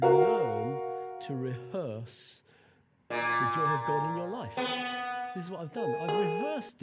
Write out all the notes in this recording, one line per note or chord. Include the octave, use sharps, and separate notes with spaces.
F#4 A#4 F5
A#2
B3
A#4 G#5
G#4